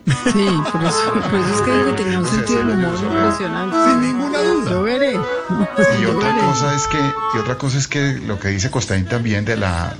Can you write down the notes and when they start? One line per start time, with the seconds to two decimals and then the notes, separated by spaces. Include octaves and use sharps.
0.10 B3
0.26 A3
0.41 G#3
0.49 C#6
0.53 A3
0.57 G#3 B5
0.68 G#3
0.74 G#5
0.78 F#3
0.89 G#3 A4
0.99 A3
1.09 G#3
1.20 F#3
1.36 G#3
1.46 F#3
1.51 G#3 G#4
1.60 F#4
1.67 G#3 G#4
1.83 F#3
1.93 F#3
2.15 A3
2.24 G#3
2.45 G#3 G#4
2.54 F#4
2.63 E4
2.71 F#4
2.88 A3
2.98 F#3
3.08 F#3 E4
3.24 G#3
3.40 A3
3.56 B3
3.71 A3 E4
3.87 G#3
4.03 G#3
4.13 F#3
4.23 G#3
4.29 F#4
4.34 F#3 G#4
4.50 G#3
4.65 A3
4.76 B3
4.87 C#4
4.97 C#5
5.05 B4
5.12 B3 A4
5.21 B4
5.28 C#4
5.36 E4
5.44 D#4
5.59 C#4 D#5
5.70 B3
5.75 C#5
5.81 G#3
5.91 B3
6.07 F#4
6.16 B5
6.23 G#4 A5
6.38 A4
7.16 A4 C#6
7.32 G#4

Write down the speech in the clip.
Sí, por eso, por eso es que digo que tenía un sentido del 100 años de humor impresionante. Sin ninguna duda. Yo veré. ¿no? Y otra veré. cosa es que, y otra cosa es que lo que dice Costaín también de la,